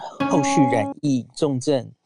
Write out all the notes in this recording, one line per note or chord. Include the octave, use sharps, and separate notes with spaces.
C#4